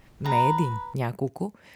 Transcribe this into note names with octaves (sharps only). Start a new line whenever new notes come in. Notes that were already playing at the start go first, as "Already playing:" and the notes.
B4 A#5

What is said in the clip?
Не един, няколко